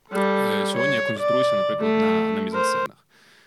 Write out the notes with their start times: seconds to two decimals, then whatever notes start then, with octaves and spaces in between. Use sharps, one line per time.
0.12 G3 A4
0.75 C#5
1.19 D5
1.80 A3
2.52 A#4 C5